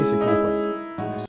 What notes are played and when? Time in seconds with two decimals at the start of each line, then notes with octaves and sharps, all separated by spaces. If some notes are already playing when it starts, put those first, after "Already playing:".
Already playing: G#3 C#4 E4 G#4
0.21 D#4
0.28 E4
0.98 A2 G#3 D#4 F#4